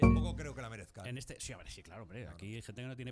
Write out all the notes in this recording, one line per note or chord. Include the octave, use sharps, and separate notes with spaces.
B1 G#2 F#3 A#3 C#6 D7